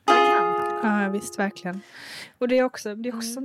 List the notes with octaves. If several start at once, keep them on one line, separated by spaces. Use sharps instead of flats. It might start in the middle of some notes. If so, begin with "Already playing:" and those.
F4 G#4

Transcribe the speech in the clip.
Eller kan hamna. Ja, visst, verkligen. Och det är också, det är också Mm.